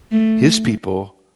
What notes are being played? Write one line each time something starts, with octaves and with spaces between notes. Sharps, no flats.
A3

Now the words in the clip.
his people